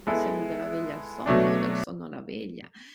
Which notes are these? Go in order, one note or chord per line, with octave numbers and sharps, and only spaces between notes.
G#3 B3 E4 A4
B2 F#3 A3 D4